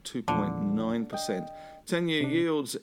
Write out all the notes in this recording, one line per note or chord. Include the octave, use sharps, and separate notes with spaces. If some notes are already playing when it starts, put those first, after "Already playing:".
E2 A#2 D3 F3
D#5 G5
C3 D4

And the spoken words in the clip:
2.9%. 10 year yields